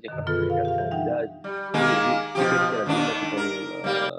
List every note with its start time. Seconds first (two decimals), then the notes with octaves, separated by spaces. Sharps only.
0.08 F#2 B2 D3 D#3
0.27 B3 F4 G#4 A4 B4
0.50 F5
0.65 G4 F5
0.78 E3 G3
0.91 D4 D#4 E5 F#5 G5
1.44 G3
1.74 D#3 G#3 A#3
2.35 B2 F3 G4
2.86 D#2 D#3 D4
3.37 A#4
3.84 G3 A#3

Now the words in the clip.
تيخرج les versions جداد. la sécurité راه ديما تيكون